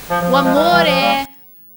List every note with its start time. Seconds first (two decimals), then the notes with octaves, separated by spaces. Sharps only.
0.09 F3
0.20 F3
0.31 F3
0.43 F3 G#3
0.54 E3 G3
0.70 E3 G3
0.85 F3
1.00 G3 A#3